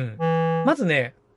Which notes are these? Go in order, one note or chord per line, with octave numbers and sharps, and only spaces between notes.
E3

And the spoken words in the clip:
うん。まずね、